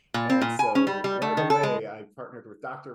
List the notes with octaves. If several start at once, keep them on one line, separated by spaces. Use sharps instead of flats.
A#2
C4
A#2
G#5
C#4
G3
G3
A3
D#3
A4
G#3